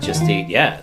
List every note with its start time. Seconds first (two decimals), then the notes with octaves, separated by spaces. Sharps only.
0.03 D4
0.09 F#4
0.15 D#3
0.21 F4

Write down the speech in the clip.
just the yeah